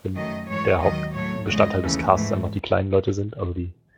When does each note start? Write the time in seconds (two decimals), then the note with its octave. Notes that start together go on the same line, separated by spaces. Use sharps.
0.15 F#2 D#3 F#3 A3 D#5
0.47 G#2 E3 G#3 C#5
0.81 D#2 D#3 F#3 D#5
1.14 A2 F#3 A3 C#5
1.48 E2 C#3 G#3 D#5
1.82 D#2 C#3 E3 A3
2.16 G#2 E3 A3